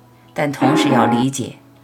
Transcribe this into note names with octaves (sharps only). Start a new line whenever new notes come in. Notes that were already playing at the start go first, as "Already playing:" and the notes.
D4 D#4 F4 G4 C#5 G#5
A#2 A#3 G#5